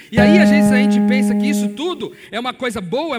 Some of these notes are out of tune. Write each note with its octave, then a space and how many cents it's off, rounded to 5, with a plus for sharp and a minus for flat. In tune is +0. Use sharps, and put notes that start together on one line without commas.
G#3 -15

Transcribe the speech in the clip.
E aí, às vezes, a gente pensa que isso tudo é uma coisa boa, é